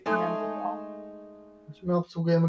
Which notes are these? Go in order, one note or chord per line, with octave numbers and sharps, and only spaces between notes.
G#3 A3 D#4 G#4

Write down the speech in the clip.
klientów? O. My obsługujemy